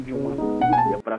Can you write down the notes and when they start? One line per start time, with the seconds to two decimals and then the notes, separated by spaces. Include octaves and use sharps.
0.14 C#3
0.38 G#3 B3 D#4
0.61 B2 F#5
0.73 G#5
0.78 A5
0.85 G#3